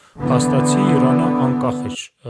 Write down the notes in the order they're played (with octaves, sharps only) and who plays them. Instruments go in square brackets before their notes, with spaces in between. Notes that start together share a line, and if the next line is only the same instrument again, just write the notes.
[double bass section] D3 E3 B3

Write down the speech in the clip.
Փաստացի Իրանը անկախ էր,